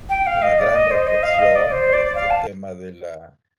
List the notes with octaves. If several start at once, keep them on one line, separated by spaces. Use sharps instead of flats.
G5
F5
D#5
D5
D#5
C5
D#5
F5
D#5
D5
C5
D5
F5
A5